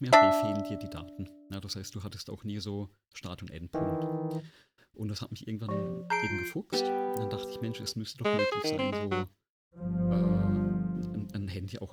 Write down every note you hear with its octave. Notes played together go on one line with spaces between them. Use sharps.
D4 E5
D#3 E3
F3 G4 D5
G#4 A5 A#5 G6 C7 D7
F4
G3 B3 G4
G#3
C5
G#4
D#3
C4
G#3
F#3
G1 F3